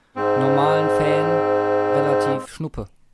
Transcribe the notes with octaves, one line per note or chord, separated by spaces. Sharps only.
G#2 C4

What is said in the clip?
normalen Fan relativ schnuppe.